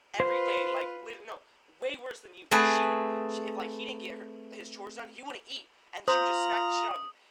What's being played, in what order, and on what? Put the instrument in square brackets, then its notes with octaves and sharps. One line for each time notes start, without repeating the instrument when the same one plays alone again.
[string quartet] F4 B4 [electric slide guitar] C5
[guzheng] A3 C4 G#4 A4 B4
[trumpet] F4 [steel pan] C5 [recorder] A#5 [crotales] D#6